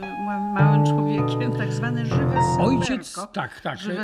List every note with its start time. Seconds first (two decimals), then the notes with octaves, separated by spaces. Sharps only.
0.02 G#5
0.59 D3
1.18 B2
2.11 F1
2.36 A#5